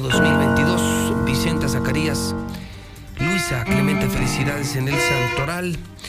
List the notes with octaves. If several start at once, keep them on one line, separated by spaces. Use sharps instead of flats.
F#1 F#6 F7
F4
G3 A3
A#2 D3
F4 B4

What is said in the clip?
2022. Vicenta Zacarías, Luisa Clemente, felicidades en el Santoral.